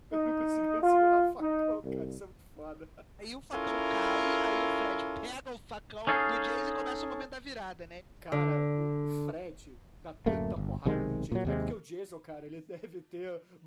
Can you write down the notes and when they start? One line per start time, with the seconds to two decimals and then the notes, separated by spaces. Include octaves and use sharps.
0.13 D#4
0.82 F4
1.41 D#4
1.84 C2
3.53 C#4 E4 F4 A4 A#4
6.07 C#4 D#4 G#4 A4 F5
8.32 D3
10.26 D1 F#2 A3 A#3
10.56 G1
10.85 B1 C3 D#3 G#3
11.32 A#2 F#3
11.45 D#2 C3 G#3